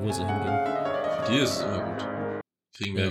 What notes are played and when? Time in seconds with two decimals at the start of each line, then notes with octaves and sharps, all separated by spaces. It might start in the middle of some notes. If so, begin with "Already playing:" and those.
Already playing: C3
0.09 A3 G#5
0.28 C#3 F#5
0.47 C#3 F5
0.66 D3 E5
0.75 D#5
0.85 G2 C#5
0.94 D5
1.04 E2 D#5
1.13 D5
1.22 C3 C#5
1.32 D5
1.41 G#2 D#5
1.51 E5
1.60 G#2 D#5
1.69 D5
1.79 G#1
1.98 G#2
2.17 D#3